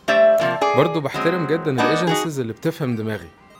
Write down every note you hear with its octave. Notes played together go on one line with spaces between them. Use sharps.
A3 G4 C5 D5 E5
C3 F3 A#3
G#4 D5
F#3 G#3 C4
G#3 A#3 D4 D#4 B4 F#5
D#4 F#4 G#4